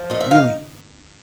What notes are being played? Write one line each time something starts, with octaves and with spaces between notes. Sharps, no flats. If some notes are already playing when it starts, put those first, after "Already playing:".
Already playing: F3
A#2 D#5
E5
D#4 F5